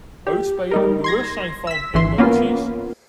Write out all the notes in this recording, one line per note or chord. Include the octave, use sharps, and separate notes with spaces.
G4
G3 D#4 A#4
C6 G#6 A#6
E6 B6
G#1 E3 C6
A#3 B3 C#4 F4